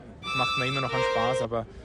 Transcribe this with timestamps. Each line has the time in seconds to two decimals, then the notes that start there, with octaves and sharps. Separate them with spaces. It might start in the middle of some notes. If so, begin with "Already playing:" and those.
0.24 D6 E6
0.90 A#4 C5